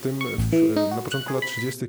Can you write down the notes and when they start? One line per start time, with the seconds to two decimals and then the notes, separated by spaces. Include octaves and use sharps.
0.21 C#6
0.38 A1
0.53 E3
0.76 D#4
0.91 F#4
1.12 F#6
1.28 G#4
1.42 B5
1.59 B6